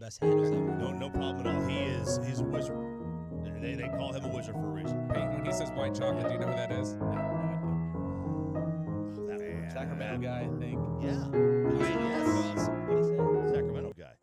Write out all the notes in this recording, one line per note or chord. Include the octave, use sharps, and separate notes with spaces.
D#3 G#4
F#2
F#4
F#3
F#2 F#4
F#1 E4
C#3 C#5
B2 C#5
C#2
D#5
A#3
E2
E1
C#3
E5
F#2 D#5
G#1 E5
D#3 F#5
B2 E5
D#5
B1 E5
F#3 E5
G#2 C#5
C#5
A#1
D#5
F#3
E5
G#2
G#1
E5
E3
E2
F#1
D#3
E3 D#5
G#2
G#3
E2
E1
B2
D#2
E1
C#3
B2 G#4
C#2
E4
A#3
D#4
G#2 E4
A#1 E4
E3 G#4
D#2 A#4
G#4
F#4
G#4
E1